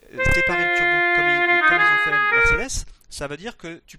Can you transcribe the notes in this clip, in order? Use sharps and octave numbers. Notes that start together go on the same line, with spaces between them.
C5
F4
F4
D#4
F4
G#4
G#4
A#4